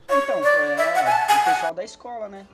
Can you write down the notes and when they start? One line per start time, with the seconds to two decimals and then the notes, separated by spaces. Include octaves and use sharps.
0.10 C#5
0.44 D5
0.78 E5
0.95 F#5
1.06 G#5
1.12 A5
1.29 G#5
1.46 F#5